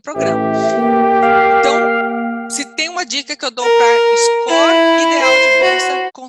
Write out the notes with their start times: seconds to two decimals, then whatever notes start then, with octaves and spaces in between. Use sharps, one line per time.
0.16 A1 G4 E5
0.77 A#3 G5
1.23 F5
3.62 A#4
4.49 E4
5.22 C5
5.63 F#4